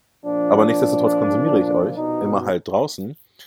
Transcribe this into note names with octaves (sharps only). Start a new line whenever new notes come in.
A#2 F3 D4
B2 D#4